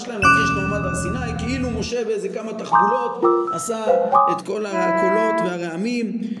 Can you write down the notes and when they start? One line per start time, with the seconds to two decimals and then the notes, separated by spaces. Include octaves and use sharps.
0.22 E1 D2 C#4 D6 F#6 E7
2.72 G#5 A#5 C6 D6 D#6 G6
3.22 F4 A#4 G5 D6 E6
3.47 E6
3.87 B4 C5 F5
4.11 C#5 G5 G#5 C6 D6 D#6
4.70 E4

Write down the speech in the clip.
שלהם להכחיש את מעמד הר סיני כאילו משה באיזה כמה תחבולות עשה את כל הקולות והרעמים